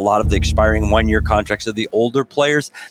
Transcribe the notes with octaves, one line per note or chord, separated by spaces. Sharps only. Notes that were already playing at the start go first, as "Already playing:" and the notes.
A1 D#2 A2